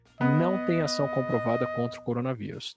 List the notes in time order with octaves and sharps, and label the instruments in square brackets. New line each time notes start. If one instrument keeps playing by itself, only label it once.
[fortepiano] B3 [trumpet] D#5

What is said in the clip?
não tem ação comprovada contra o coronavírus.